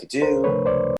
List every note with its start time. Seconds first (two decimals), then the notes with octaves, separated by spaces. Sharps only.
0.22 C#2 A#4 C5
0.44 C3 F3 A3 D4 B4 C#5
0.66 C#2 C5 D5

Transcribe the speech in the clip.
to do